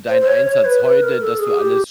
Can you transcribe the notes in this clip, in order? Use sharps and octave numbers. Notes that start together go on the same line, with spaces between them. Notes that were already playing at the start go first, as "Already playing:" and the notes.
C5
C5
C#5
C#5
B4
B4
A#4
A4
G#4
G4